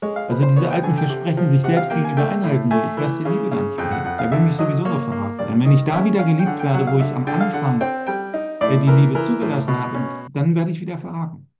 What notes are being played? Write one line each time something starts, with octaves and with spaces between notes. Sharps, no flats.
G#3 C#5
F5
F3 B4
C5
B3 C#5
G5
D3 G#5
G5
C3
F3
C3 F#5
F5
A#3 G5
G#5
A3 G5
A2
A3 G#5
E3
C#3
C#3
F2 G5
F#5
F2 F#5
F5
D3 E5
F#3 D#5
A#3 C#5
A#3
G2 D5
D#3 D#5
C#4 E5
C#4 F5
G5
D3 F#5
G5
F#3 F#5
F5
D3 E5
D3 G5
F5
D3 F#5
C4 G5
G3 G5
D#4
A2 D5
E3 A#4
E3 A#4
A2
B2
C#4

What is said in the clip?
Also diese alten Versprechen sich selbst gegenüber einhalten will. Ich lasse die Liebe da nicht mehr hin. Der will mich sowieso nur verraten. Denn wenn ich da wieder geliebt werde, wo ich am Anfang äh, die Liebe zugelassen habe, und dann werde ich wieder verraten.